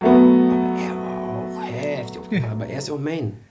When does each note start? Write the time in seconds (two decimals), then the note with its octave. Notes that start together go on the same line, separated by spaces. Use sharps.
0.01 F#3 A3 B3